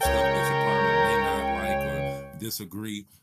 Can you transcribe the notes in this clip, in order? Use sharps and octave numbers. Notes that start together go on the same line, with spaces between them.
C#2 A#4 C#5 G5